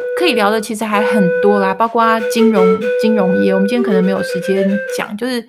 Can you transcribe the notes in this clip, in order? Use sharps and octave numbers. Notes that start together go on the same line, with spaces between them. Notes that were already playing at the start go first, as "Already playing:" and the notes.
Already playing: B4
B4
B4
B4
A4
A4
B4
G4
A4
B4
C5
B4
C5
D5
C5
B4